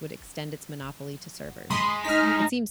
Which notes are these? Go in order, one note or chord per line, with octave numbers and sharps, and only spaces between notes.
G#3 B5 C6 D#6
D#4 F6 B6